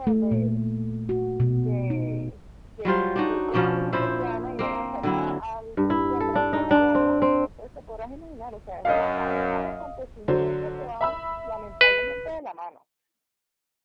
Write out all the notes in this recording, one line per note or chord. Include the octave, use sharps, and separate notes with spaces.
A3
A#2
F#4
B2
D#4
F#3 G3 F4 C5
D4 D#4 F#4
B2 F3 C#4 D4
A#2 F3 E4 C5
A#3 C4
D3 F#3 E4
G2
E4
A4
D4
D#4
D4
C4
C4
F#2 D#5 F5
D3 F#3 C5
E5 B5 E6
B4